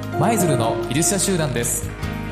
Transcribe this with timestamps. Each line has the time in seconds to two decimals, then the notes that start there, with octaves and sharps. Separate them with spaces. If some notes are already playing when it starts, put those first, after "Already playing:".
Already playing: C4
0.12 F4 F5
0.26 F4 F5
0.40 D#4 D#5
0.54 F4 F5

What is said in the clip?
舞鶴の技術者集団です。